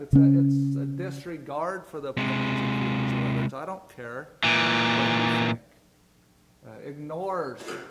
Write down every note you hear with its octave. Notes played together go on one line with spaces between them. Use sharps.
C#3 C#4
C3 G#3
A#2 E3